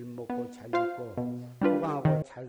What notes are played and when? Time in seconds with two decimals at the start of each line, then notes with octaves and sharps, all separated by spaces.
0.30 B3
0.73 F4 C5 F5
1.17 B2
1.61 G3 D4 F4 B4
2.05 D#3